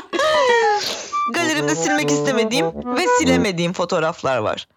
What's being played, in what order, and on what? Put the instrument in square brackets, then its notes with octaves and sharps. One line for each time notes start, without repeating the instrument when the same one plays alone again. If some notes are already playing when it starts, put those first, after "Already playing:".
[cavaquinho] C#5
B5
A#4
G#5
[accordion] D6
B2
D3
E3
G5
D3
A3
E3
D2
B3
B4
F2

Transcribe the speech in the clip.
Galerimde silmek istemediğim ve silemediğim fotoğraflar var.